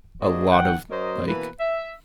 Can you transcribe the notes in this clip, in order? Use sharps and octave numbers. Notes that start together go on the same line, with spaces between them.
A#3 D4 F#4 G#4 C5 D#5
D#3 F#5 G5
F#2 F#3 A#4 C5 D#5
B2 E3 A#3 B4
E5